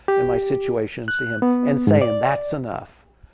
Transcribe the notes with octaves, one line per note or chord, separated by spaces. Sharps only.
G4
F#6
B3
G#2
D5